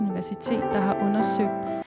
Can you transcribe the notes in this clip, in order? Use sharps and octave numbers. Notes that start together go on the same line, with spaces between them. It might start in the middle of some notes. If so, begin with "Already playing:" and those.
Already playing: E2 E3 C4 G4
A4
E2 D3 C4 C5
A4
G4
A4
G4
E4
G4
A2 G3 C4 G4
E4
E4